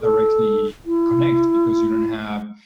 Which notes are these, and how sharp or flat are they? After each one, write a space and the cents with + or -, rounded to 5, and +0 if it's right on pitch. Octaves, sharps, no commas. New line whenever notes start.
A4 -15
E4 +30